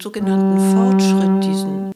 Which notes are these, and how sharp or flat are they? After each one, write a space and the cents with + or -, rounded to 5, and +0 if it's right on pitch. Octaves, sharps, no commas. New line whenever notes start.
G3 -30